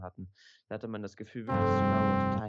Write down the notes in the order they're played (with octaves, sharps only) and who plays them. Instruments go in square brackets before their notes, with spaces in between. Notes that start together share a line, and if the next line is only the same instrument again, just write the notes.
[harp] F1 G2 C3 [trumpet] C4